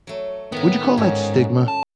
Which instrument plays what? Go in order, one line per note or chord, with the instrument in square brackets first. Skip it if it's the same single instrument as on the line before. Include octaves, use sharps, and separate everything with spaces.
[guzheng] F#3 A3
[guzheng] A2 D#3 [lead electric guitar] B3
[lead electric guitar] G#2 [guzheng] C#4
[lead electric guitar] A5